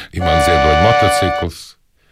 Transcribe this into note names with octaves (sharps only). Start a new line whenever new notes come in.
D5 F#5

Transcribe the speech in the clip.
Imants Ziedoņa motocikls,